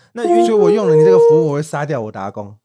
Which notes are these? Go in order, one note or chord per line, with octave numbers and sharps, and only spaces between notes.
F4
G#4
A#4